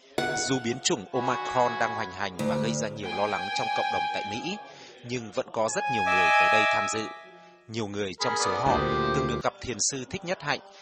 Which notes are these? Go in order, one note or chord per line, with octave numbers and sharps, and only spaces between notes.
F#5
F#4 G#5 B5
D2
G5 G#5
G#5
D#5 E5 D6
G#4 A#4 B5
B3 D5 D#6
D2 A#2 G4 C5